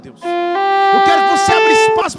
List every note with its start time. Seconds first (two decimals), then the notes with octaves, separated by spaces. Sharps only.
0.23 F4
0.55 G4
1.49 A4